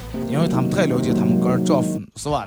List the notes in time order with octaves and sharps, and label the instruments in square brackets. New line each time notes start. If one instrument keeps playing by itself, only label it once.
[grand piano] C3 [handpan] A#3
[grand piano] F#3
[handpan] G#3
[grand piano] D#3
[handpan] C4
[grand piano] C3
[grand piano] C3 [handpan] A#3
[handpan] G#3
[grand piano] F#3 [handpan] A#3
[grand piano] D#3 [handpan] G#3
[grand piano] C3 [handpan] F#3
[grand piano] D#3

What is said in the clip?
因为他们太了解他们个儿丈夫是吧？